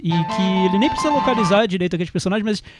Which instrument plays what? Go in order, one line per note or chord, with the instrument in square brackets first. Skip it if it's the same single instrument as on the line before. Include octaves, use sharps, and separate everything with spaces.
[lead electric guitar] F3 [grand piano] A5
[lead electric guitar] A3 [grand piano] C6
[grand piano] A5
[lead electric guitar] C4 [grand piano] A5
[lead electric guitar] C4 [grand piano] C6
[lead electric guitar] F3 [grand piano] A5
[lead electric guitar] G3
[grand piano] C6
[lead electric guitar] G3
[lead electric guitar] F3 [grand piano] D6